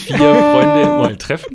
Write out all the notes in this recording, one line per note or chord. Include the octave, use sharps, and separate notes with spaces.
D4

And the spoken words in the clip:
vier Freunde mal treffen.